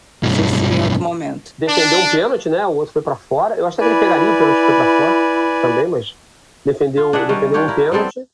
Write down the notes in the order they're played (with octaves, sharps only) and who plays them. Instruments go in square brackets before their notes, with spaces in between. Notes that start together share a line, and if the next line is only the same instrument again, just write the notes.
[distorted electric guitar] B1 G2
[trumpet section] D4
[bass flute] E4 [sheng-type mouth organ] B4 D5 G#5
[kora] F4
D4 G#4 E5 F#5
D#3 G3 C#4
D4 F4 G4 C#5
E4 A#4
G3 B3 C4 A4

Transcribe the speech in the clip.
Não sei se em outro momento. Defendeu um pênalti, né? O outro foi para fora. Eu acho que ele pegaria o pênalti que foi para fora também, mas defendeu, defendeu um pênalti.